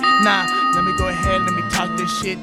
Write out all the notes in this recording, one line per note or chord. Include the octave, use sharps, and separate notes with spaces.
D#6 A#6